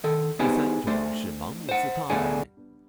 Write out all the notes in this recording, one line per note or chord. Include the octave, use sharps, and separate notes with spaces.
D#3 A4
B3 D#4 G4 G#4 B4 C5
A3 D4 C5
C5 F#5
A2 D3 A3 B3 D4 G#4